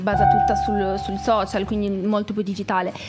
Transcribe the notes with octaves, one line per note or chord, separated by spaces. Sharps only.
C#2 F#5 G5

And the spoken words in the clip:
basa tutta sul, sul social, quindi molto più digitale.